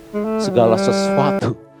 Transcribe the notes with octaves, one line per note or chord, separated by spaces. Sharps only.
G#3
A3
G3
F#3
G3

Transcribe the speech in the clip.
segala sesuatu